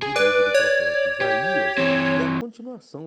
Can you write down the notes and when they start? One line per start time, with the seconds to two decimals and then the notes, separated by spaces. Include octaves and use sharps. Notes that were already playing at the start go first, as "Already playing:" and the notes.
0.02 G#4
0.16 B4 D5
0.54 C#5
1.21 G4
1.78 E3 C4